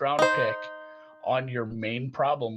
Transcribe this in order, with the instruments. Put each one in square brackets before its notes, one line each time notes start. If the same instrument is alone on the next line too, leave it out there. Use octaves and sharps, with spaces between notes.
[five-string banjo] D#4 C5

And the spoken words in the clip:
round pick on your main problem,